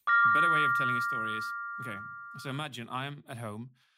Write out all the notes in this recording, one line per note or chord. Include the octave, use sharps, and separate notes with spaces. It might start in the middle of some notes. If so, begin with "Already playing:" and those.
D6 F6 A#6